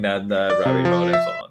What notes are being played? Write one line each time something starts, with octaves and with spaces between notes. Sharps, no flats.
D5
C3
F3
E5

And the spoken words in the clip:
down that rabbit hole and so on